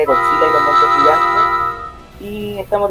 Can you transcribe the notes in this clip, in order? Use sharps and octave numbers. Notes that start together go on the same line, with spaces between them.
F4 G4 A#4 B5 D#6 E6